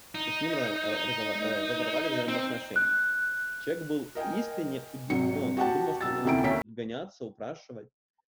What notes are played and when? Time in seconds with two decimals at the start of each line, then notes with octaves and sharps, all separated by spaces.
0.15 D#4
0.94 D#4
2.28 C4
2.76 F#6
4.15 A#4 D#5 G5 G#5
5.10 G#1 C3 F#3 C#7
5.57 F#4 G4 F#5 A5
6.01 F#2 B2 E6 A6
6.25 D2 C3 D#3 E4 G#5 D7
6.44 D#2 C#4 D#4 E5 B6